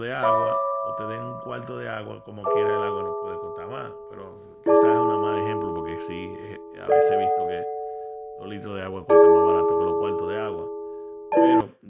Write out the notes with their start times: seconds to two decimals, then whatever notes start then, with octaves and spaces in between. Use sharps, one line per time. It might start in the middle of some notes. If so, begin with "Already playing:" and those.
0.23 C#5 E5 B5 D6
2.44 G#4 B4 E5 A5 D6
4.66 E4 G#4 D5 A5 D6
6.89 A4 D5 F#5
9.10 E4 G#4 D5 A5 D6
11.32 E4 B4 D5 A5